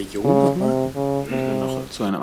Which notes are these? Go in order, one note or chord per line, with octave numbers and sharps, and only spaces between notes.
C#3
C3
C#3
C3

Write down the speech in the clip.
Jung nochmal. Ich habe noch zu einem